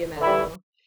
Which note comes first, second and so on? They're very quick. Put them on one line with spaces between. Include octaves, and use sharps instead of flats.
D3 E3 E4 G3